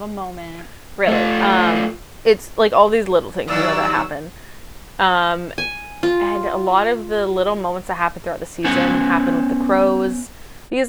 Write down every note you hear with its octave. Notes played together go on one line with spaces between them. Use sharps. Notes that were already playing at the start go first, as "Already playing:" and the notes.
A3 F4
D#2 F#3 E4 F4 D5 E6
G#5
F4
B3 C#4 C5 E5 F#5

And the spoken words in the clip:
a moment. really um it's like all these little things you know that happen um and a lot of the little moments that happen throughout the season happen with the crows because